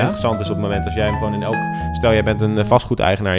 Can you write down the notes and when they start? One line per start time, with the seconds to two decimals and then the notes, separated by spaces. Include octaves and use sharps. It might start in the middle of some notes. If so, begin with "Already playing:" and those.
Already playing: G#3 D#5
0.19 F#2
0.33 E5
0.46 E3
0.73 D#2 F#5
0.99 C#3
1.08 B5
1.13 A5
1.26 G#3
1.53 E3 G#5
1.80 D#2
2.07 C#3
2.33 A2
2.61 G#3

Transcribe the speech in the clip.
interessant is op het moment als jij hem gewoon in elk... Stel, jij bent een eh, vastgoedeigenaar.